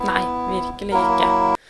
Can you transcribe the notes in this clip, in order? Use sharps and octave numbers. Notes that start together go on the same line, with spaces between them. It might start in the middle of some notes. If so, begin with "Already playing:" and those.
Already playing: B3 E4
F#3 A#3 E4 A#4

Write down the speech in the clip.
Nei, virkelig ikke.